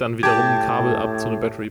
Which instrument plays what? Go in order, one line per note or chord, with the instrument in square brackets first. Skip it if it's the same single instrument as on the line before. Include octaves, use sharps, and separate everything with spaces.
[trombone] A2 [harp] G4 [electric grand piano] A5 D6 [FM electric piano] G#6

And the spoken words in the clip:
dann wiederum ein Kabel ab zu einem Battery